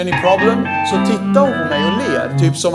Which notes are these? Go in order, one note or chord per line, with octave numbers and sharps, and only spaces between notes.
D#3 G#5 A#5
A5 B5
G3 C4 E4 G#5 A#5
D#3 G5 A5
G3 C4 E4
G3
B3 E4
G3 A5 B5
B3 E4
C#3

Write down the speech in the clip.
any problem? Så tittar hon på mig och ler, typ som